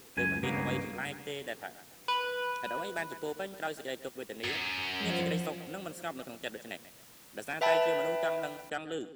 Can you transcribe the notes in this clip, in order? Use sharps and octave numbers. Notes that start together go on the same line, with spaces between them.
C#2 F#2 G#5
C#2 G2 C#3 A#3 B3
B4
F#2
F3
B4 E5 G5 A5 B5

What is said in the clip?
ទើបមិនមានអ្វីចម្លែកទេដែលថាហេតុអ្វីបានចំពោះពេញត្រូវសេចក្តីទុកវេទនាមានសេចក្តីសុខនិងមិនស្ងប់នៅក្នុងចិត្តដូច្នេះដោយសារតែជាមនុស្សចង់ដឹងចង់ឮ